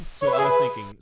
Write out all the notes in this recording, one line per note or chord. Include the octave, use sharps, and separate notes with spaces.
C#5
B4
E5
G#4
B4